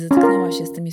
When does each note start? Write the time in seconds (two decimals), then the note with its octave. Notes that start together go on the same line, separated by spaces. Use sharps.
0.11 C#4
0.17 F4
0.23 A#4